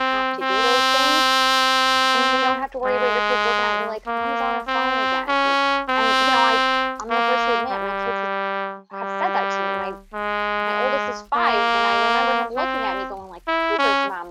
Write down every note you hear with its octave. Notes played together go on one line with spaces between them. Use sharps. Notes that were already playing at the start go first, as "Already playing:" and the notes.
Already playing: C4
C4
G#3
A#3
C4
C#4
C4
A#3
G3
G3
G#3
A#3
C4
E4
C#4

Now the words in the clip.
have to do those things. And you don't have to worry about your kids looking at you like mom's on her phone again. And you know i i'm the first to admit my kids have said that to me. My my oldest is five and i remember him looking at me going like jeepers mom